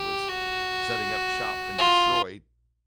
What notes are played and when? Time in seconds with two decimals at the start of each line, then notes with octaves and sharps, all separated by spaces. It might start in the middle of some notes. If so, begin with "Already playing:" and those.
Already playing: G4
0.29 F#4
1.78 F4